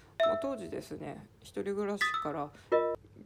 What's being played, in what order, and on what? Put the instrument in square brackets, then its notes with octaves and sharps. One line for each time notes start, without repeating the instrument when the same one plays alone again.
[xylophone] E5 E6
D#6 A6 B6
E6
[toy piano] F4 A#4 D#5